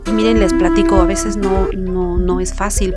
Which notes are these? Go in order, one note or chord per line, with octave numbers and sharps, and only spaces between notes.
E4
G4
A4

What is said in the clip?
Y miren, les platico, a veces no, no, no es fácil